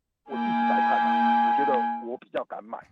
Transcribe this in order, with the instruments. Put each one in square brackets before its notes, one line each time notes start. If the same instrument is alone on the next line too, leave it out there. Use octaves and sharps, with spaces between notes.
[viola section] A#3 E4 G5 [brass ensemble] G#5